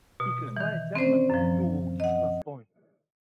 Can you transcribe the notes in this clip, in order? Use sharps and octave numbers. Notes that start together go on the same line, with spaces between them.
B2
D#3 E3
C4 C#4 C5 D5
F#2 F3
D#5 F#5